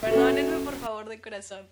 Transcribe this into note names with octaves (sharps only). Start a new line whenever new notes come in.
C#4 F#4 A4 E5